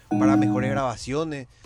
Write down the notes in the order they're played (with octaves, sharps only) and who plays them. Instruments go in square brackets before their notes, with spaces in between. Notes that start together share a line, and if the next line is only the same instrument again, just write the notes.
[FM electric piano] A#2 G#3 D#4 F#5